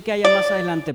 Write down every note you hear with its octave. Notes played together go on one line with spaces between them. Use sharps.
D5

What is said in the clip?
qué haya más adelante,